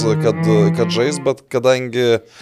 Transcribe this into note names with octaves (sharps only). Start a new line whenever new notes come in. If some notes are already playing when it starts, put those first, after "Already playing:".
Already playing: D#3
E3
F3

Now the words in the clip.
kad, kad žais, bet kadangi